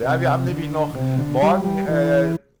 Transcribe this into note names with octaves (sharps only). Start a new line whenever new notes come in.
C3
D3
C3
D3
G3
G3
E3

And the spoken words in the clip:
Ja? Wir haben nämlich noch morgen, äh,